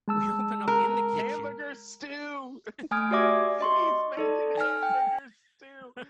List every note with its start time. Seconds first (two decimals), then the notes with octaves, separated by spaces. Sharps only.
0.08 G#3 A5 E6
0.67 A#4
2.91 A3 G#5 D#6 F6 G#6 D7
3.11 F#4 G4 D5 E5 D6
3.61 D#5 C6 C#6
4.17 D#4 A4 D5
4.57 G#5 F6
4.83 G5